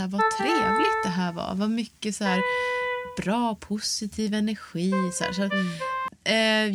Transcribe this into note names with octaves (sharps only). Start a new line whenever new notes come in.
A4
G4
A4
B4
C5
B4
D5
C5